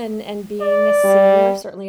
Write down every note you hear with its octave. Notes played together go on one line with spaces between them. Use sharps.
D5
G3